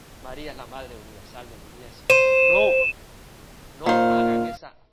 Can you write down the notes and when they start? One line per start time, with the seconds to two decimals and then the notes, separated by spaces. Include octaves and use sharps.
2.10 C5 D#7 E7
3.86 A#2 D#3 C5 F5